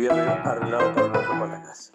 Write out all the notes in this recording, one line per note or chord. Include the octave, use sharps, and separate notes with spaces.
E3 E5
B1
B1
B1
E3 C5
A2 C5
B1 B4
E3